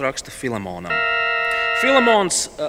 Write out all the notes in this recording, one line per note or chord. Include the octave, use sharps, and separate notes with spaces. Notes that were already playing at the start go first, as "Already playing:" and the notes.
A#4 E5 F5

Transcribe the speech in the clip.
raksta Filemonam. Filemons uh,